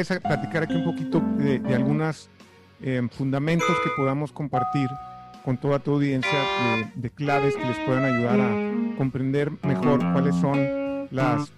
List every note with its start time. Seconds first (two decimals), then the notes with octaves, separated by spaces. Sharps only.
0.25 G#2 F5 F#5
0.70 C4
1.12 G2 A3 A4
1.64 G3 A3 C#4 D5
3.59 E4 A4 B4 D#6 C7 D7
4.54 F#5 D#6
6.23 G3 F4 B6 D7
7.26 G#4
7.58 D#4
7.97 E5
8.28 G#3
8.71 A#3
9.63 F#2
9.82 B2
10.00 F2
10.54 C#4
11.20 D3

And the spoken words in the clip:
es platicar aquí un poquito de, algunos fundamentos que podamos compartir con toda tu audiencia de, de claves que les puedan ayudar a comprender mejor cuáles son las